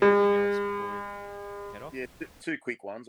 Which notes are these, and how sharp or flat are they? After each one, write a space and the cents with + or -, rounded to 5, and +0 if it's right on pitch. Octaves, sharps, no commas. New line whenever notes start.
G#3 -45